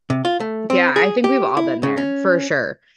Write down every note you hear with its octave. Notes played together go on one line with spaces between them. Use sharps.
C3
F4
A3
C4
G#4
G4
E4
C#3
C#4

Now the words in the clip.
Yeah, I think we've all been there for sure.